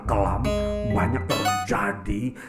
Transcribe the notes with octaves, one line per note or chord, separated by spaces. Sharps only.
A#1 F2 C3
G#3
F2 G4 B6
C#4 E5 A6
F#5 D#6